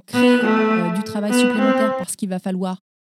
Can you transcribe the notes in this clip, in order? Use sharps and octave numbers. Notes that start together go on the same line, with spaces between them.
B3
A3
B3
C4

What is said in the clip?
créer euh, du travail supplémentaire parce qu'il va falloir